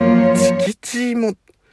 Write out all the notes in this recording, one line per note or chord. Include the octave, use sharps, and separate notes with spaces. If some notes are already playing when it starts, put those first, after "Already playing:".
Already playing: F#2 F3 A#3 F4 C#5